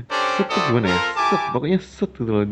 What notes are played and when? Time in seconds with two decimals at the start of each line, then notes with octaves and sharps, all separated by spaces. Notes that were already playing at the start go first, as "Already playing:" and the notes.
0.10 C#4 D4 G4 A4 C5 D5
0.50 C4 E4 F#4 A4 D5 D#6
0.85 C4 F4 A4 A#4
1.16 E4 G4 G#5 A5 D6